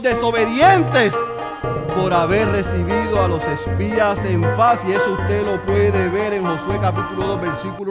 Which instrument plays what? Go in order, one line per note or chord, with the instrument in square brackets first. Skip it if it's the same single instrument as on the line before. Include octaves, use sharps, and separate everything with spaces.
[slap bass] A#2 [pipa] A#3
[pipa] D#4 G#4
[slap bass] B2 [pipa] A#3
[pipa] D#4 G#4
A#3
D#4 G#4
[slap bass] B2 [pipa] A#3
[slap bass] D3
[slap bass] D#3 [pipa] D#4 G#4
[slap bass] D3
[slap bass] A#2 [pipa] A#3
[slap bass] G#2
[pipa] D#4 A#4
[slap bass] F2
[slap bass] F2 [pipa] A#3
[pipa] D#4 A#4
[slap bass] F#2 [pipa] A#3
[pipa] D#4 A#4
[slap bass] F#2 [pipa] A#3
[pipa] D#4 A#4
[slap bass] G#2 [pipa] F3
[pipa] B3 F4 B4
F3
B3 F4 B4
[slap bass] F#2 [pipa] F3
[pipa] B3 F4 B4
[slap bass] F#2 [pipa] F3
[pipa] B3 F4 B4
G#3
D4 F4
[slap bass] G#2 [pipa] G#3
[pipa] D4 F4
[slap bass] A#2 [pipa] G#3
[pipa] D4 F4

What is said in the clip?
desobedientes por haber recibido a los espías en paz. Y eso usted lo puede ver en Josué capítulo 2, versículo